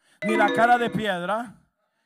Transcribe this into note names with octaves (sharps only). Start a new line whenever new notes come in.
D#5
F4
C#4
E4
B4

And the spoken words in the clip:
ni la cara de piedra,